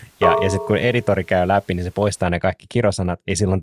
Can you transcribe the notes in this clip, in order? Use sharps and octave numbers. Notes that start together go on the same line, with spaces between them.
G#4 A4 E5 A#5 C#6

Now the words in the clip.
ja, ja sitten kun editori käy läpi, niin se poistaa ne kaikki kirosanat, ja silloin